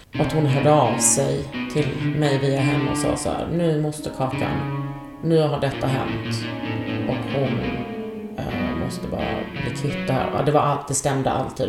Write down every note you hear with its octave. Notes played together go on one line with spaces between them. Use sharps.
C3 C#4 D#4
B2 C#4 D#4
A#2 C#4 D#4
B2
C3
D3
D#3
D3
C#4 D#4
C#3 C4 D4
A#2 C#4 D#4
A#2
A2
A#2
A#2 C#4 D#4
C4 D4
A2
B3 C#4
A2
C4 D4
A#2 A#3 C4
A2
A#2 G#3 A#3
B2
A3
G#3
B2 F#3
F3
A2
C#3 E3
F#3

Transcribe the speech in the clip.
att hon hörde av sig till mig via henne och sa så här, nu måste Kakan, nu har detta hänt. Och hon eh, måste bara bli kvitt det här. Ja, Det var allt, det stämde alltid.